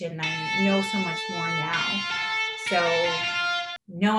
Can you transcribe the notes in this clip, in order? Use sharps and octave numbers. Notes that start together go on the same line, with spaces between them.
A4
F4
A4
A#4
A4
F4
F4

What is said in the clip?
and i know so much more now. So no